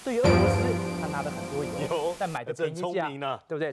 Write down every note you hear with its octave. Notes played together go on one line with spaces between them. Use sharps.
E2 G2 F3 D7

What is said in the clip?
对于俄罗斯，他拿了很多油，有但买的便宜价，啊对不对？